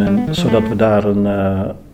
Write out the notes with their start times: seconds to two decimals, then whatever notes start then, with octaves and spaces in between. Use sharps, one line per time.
0.07 G3
0.17 B3
0.27 D#3
0.38 F3
0.48 A3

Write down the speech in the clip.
En, zodat we daar een, uh,